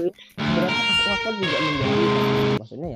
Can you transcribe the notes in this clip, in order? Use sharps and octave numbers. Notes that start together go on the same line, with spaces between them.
D2
A#4
C5 C#5
C3 G#3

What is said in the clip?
ini sebenarnya Watford juga menjanjikan Gus. Maksudnya